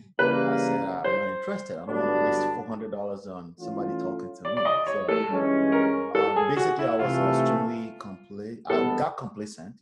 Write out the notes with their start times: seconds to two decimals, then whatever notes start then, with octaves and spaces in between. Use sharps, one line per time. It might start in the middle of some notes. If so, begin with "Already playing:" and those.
0.19 C#3 E3 G3 A#3 B4
1.04 C5
1.89 G2 D3 F#3 B3 D4
3.60 E3 A3 C#4 F4
4.45 D5
4.57 D5
4.65 D#5
4.87 C#5
5.08 A4
5.30 G2 E3 G#3 C#4
5.72 A#4
6.15 A4
6.36 G#4
6.57 F#4
6.79 E4
6.99 C3 E3 A3 F4
8.70 G2 E3 G#3 B3 A4